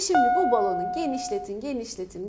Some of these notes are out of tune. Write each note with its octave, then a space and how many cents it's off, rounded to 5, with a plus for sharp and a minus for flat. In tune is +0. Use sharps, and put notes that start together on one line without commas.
F#5 -35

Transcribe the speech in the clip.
şimdi bu balonu genişletin, genişletin,